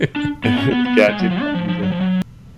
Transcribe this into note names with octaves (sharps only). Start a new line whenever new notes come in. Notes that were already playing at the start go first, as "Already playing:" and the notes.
D4
B3
C#4
B3
B3
G#3
F#3
F3
D4
F3
F3
F#3
F3
F#3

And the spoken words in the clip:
Gerçekten güzel.